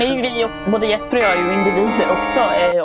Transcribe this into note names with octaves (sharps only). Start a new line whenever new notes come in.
D#3 D4
G#2 D4 G#4 A4
A#4 C#5 F5 A#5